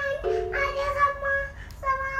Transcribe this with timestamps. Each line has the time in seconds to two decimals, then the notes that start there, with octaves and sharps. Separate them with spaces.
0.24 F#4 G#4 A4 C#5 F5